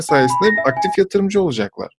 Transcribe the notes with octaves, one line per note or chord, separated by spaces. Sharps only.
G#5
B5
A#6
E5
G#5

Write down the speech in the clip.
sayesinde aktif yatırımcı olacaklar.